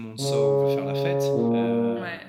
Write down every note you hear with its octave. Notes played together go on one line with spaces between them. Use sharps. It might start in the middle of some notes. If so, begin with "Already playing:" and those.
C#3
C#3
A#2
A#2